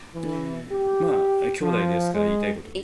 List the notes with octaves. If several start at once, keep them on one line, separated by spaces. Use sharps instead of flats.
E3
G4
F3
G#3